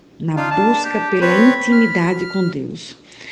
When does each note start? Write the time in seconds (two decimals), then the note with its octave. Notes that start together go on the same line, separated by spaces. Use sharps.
0.37 D4 D#4 F4 F5
0.51 D4 A5
0.84 G4
1.21 C4 B4 C#5 B5
1.72 F6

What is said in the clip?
na busca pela intimidade com Deus,